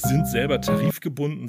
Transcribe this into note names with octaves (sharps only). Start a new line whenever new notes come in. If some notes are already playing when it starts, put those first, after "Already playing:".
C#2 C3 G3 F5
E3 G#3 C#5